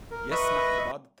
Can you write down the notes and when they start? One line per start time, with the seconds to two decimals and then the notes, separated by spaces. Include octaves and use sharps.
0.11 A#4
0.31 B4 D#5 E5 B5 C#6